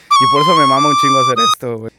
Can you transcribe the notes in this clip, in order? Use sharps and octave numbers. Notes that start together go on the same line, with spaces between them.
D6
C#6
C6
C#6
D6
D#6